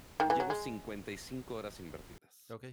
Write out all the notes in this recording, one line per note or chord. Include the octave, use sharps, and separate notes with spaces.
D#3
E3
F#3
G#3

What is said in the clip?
Llevo 55 horas invertidas